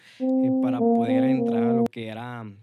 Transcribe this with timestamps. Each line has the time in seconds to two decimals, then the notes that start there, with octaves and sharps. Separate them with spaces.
0.21 C4
0.79 A#3
1.08 C4
1.37 A#3